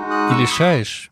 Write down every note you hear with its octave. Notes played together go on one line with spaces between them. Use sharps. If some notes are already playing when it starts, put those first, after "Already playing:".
Already playing: G#3 D#4 F#4
D#6 F#6
C#6 E6
B5 D#6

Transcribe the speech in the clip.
и лишаешь